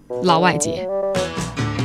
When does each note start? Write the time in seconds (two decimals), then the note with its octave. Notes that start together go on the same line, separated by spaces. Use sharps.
0.10 B2
0.27 C#3
0.39 D3
0.52 D3
0.64 E3
0.77 F#3
0.89 G3
1.03 G3
1.15 F#3